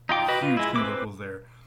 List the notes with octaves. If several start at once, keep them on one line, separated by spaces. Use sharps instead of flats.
D#4 F4 G5 D6
F#4 B4 D#5
F4
G#3 E4
C4 B4 D6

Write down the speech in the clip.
huge clean vocals there.